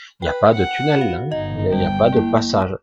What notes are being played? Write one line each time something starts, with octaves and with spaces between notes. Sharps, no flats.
B4 G5 F#6
F#5
F#4 F5
G1 F#2 D#4 D#5
G3 G5
A#3 E4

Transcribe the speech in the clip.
n'y a pas de tunnel, hein. il n'y a, pas de passage.